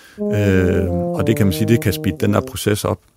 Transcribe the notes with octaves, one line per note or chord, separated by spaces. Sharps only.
G#3
G3
F3
D3
D#3
D#3
C3